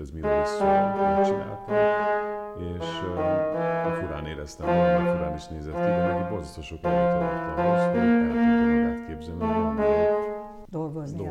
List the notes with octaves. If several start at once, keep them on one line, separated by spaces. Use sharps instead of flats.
G#3
G3
G3
G#3
E3
D#3
E3
F3
F3
F3
E3
F3
A#3
A#3
A3
G#3